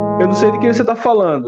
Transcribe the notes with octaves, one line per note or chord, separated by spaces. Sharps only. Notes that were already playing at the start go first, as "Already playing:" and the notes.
Already playing: A2 E3 G#3